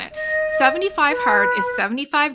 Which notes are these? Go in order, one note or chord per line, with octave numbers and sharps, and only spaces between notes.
D#5
B4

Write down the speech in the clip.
it. 75 Hard is 75